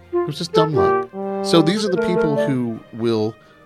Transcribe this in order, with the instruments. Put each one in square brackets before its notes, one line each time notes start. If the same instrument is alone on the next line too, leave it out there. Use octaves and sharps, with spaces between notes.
[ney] F4
A4
[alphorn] A#2 [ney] G4
[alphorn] G3
[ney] A4
G4
A4
C5
[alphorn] A3 [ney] A#4
[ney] A#4
D5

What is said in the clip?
It was just dumb luck. So these are the people who will